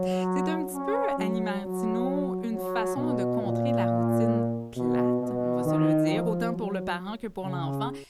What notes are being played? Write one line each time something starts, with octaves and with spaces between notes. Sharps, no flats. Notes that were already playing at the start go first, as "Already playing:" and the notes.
Already playing: F#3
C#4
F#3
F#3
F#3
B2
A#2
B2
B2
D#3
F3
F#3
C#3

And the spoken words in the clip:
C'est un petit peu, Annie Martineau, une façon de contrer la routine plate, on va se le dire, autant pour le parent que pour l'enfant,